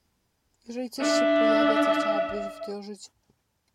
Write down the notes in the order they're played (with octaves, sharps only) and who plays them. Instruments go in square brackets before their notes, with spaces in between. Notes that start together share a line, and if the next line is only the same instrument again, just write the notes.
[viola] D4 [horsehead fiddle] E5